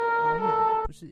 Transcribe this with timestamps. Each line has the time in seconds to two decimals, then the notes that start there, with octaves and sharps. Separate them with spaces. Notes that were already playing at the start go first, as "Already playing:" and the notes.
Already playing: A#4
0.41 A4